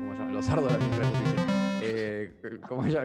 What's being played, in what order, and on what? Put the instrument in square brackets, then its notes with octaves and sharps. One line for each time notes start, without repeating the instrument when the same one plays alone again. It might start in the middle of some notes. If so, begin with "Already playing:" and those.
Already playing: [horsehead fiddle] C4
[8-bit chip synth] D#3
C3
A#2
C3
[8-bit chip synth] C3 [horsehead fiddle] C4
[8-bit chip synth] D#3
F3
G3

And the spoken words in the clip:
¿Cómo se llama? Lozardo de la ministra de Justicia. Eh, ¿Cómo se llama?